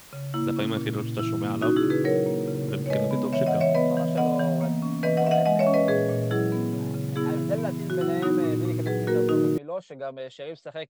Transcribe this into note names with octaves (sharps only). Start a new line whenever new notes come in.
C#3
A#3 E4
C#4
A#2
A#2
E3 E4
A#3
C#4 D#4 F#4
E4 G#4
C#3
G#4 B4
F#3 A#4 C#5
A#3
C#3
C#3
C#5
G#3 B4 D#5
B3
E3 C#5 E5
D#5 F#5
E3
C#5 E5
B3 B4 D#5
E3
B3 D#5 F#5
E3
A#3
C#4
E3 B4 D#5
D#5 F#5
E3 E5
D#5 F#5
G#3 D#5 F#5
C#5 E5
C#4
B4 D#5
A#2 G#4 B4
A#2
F#3 E4 G#4
B3
C#3
C#3
B3 E4 G#4
E3
B3
E3
F#4
F#3 E4
B3 D#4 F#4
A#2
A#2
F#3 G#4 B4
A#3 F#4 A#4
D#3 D#4 F#4